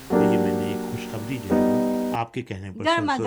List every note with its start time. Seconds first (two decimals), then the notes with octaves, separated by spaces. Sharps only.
0.10 F#3 A#3 D4 G4 A#4
1.50 G3 B3 D#4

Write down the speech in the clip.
اور یہ میں نے ایک خوشخبری جو ہے وہ آپ کے کہنے پر